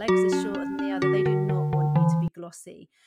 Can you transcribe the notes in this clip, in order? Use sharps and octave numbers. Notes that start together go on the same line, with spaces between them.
F#3 F#4
C#4
C#4
C#4
D3 F#4
D3
D3
D3
E3